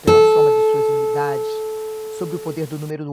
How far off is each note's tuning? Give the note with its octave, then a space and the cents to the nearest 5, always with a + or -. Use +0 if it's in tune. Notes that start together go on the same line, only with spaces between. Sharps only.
A4 -20